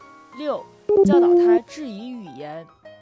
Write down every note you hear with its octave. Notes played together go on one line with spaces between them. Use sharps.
G#4
G4
G3
F4